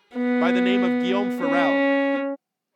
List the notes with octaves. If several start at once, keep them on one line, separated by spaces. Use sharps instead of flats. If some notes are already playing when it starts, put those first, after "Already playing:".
B3
C#4